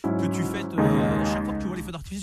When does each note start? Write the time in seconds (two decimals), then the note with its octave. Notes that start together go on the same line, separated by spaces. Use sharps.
0.04 G#2 F#3 C#4 E4
0.77 D#2 C#3 G#3 D#4